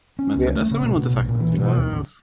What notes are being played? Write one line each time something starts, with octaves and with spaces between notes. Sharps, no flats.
C#4
C#2
A3
C#3
B2
B2
A#1
A#2
E3
B2
D#2
A1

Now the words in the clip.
Men sen Vi- dess har vi nog inte sagt något. Vi Nej. bara